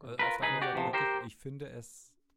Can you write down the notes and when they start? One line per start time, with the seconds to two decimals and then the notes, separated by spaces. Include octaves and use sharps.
0.19 F4 A#4 B4
0.42 D#4 G#4 B4
0.61 F#4 G4 D5
0.74 E2 C3 F3
0.93 G4 A#4 C5